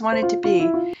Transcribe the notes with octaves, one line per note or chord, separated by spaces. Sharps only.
C5
F4
F4
E4
F4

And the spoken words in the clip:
wanted to be.